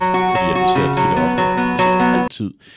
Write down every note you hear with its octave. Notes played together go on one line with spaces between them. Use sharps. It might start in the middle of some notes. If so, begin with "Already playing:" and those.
Already playing: F#3
F#4
F#3
F#4
C#3
F#3
B3
F#3
B3
F#3
B3